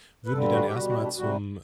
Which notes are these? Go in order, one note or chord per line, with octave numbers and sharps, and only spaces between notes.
B4
G2 D3 G3 A4
F#4
G4
B2 G3 F#4
F#4
E4
D4
C3 G3 F#4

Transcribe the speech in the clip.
würden die dann erstmal zum,